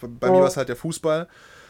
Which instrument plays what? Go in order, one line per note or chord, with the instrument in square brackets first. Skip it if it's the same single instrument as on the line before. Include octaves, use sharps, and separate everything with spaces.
[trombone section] F#3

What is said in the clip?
Bei mir war es halt der Fußball.